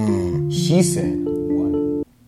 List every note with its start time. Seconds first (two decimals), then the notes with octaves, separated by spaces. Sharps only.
0.08 F4
0.33 D3
0.56 F3
0.79 F4
1.03 D4
1.26 A4
1.50 D4
1.74 A4